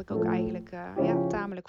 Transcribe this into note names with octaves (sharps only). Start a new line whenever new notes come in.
A2 F3 A3
C#3 F3 C#4 E4 G4